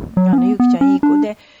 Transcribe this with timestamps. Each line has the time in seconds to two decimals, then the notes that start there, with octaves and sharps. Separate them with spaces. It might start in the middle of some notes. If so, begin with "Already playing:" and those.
0.17 F#3
0.33 C#4
0.38 B3
0.60 B3
0.81 C#4
1.03 D4